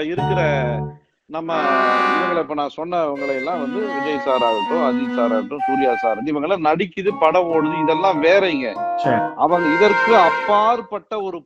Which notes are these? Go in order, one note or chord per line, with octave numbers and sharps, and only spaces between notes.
D2 D3 F#5 A#5
G3 G#3 C4 F#4 D6
C5
B3
C#4
A#5
B3
B3
G5
C#4 C#5
D#3 A#4
E5
F4
D#3 B4
A#4 C5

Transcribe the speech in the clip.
இருக்கிற நம்ம இவங்களை இப்ப நான் சொன்னவங்களை எல்லாம் வந்து விஜய் சார் ஆகட்டும் அஜித் சார் ஆகட்டும் சூர்யா சார் ஆகட்டும் இவங்க எல்லாம் நடிக்குது படம் ஓடுது இதெல்லாம் வேறங்க அவங்க இதற்கு அப்பாற்பட்ட ஒரு